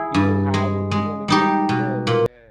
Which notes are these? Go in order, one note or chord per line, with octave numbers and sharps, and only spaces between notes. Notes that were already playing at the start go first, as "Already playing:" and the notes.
Already playing: E4 G#4
G2
G#3
G#3
G3 D#4 G4
B2
A#2